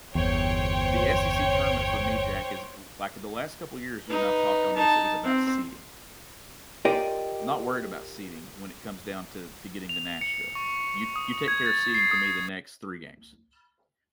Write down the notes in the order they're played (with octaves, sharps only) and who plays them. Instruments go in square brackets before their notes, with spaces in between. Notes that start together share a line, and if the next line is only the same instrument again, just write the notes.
[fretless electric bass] G1 E2 [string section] C5 C#5 G5
[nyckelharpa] D#4 B4
D#4 A5
C4
[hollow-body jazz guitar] F4 G4 A#4 D5 D#5 G5
[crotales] F7
C#7
C#6
D#6
G#6
A6
C7
D#6